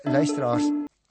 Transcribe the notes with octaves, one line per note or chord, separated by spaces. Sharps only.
D4 E5
A4
D4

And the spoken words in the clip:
luisteraars,